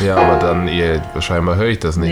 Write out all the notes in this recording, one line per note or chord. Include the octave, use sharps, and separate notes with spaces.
F4 F#4 G#4 A#4 E5 G#5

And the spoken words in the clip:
Ja, aber dann, ihr, scheinbar höre ich das nicht.